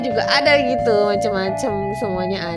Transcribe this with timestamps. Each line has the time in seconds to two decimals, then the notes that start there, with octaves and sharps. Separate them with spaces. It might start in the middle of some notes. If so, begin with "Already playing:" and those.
Already playing: D5 F5
1.44 E5 G#5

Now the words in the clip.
juga ada gitu macam-macam semuanya